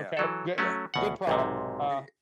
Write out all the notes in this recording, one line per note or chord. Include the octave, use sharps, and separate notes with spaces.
E3 F#3 A4
F#3 A3 C#4
D2 B2 F#5
B1 G#2 C3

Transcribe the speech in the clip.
okay good yeah. good product uh,